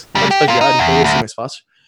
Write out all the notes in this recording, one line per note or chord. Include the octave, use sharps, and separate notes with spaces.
C#3 G3
G4
A#3 F4
D#4
E2
D2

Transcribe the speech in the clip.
Eu era estagiário, então ia ser mais fácil.